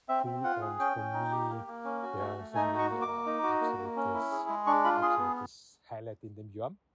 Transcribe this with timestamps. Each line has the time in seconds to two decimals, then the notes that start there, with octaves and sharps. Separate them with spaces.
0.09 C4 E5
0.26 C4
0.44 F4 F#5
0.61 G#4
0.79 C#4 G5
0.97 C#4
1.14 D#4
1.32 G4
1.49 A#3
1.67 A#3
1.85 C#4
2.02 F#4
2.20 A3
2.38 A3
2.55 D#4 G#5
2.73 F#4
2.79 C#6
2.90 A#3
3.02 D6
3.08 A#3
3.26 D#4
3.43 F#4
3.61 A#3
3.78 A#3
3.96 C#4
4.14 E4
4.32 G#4
4.49 G#3
4.67 D4 C#6
4.84 F4 B5
5.02 G#4 C6
5.19 B3